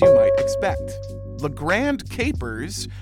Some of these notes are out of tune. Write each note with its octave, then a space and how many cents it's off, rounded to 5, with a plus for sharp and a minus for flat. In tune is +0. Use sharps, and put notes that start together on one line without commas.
C#5 -20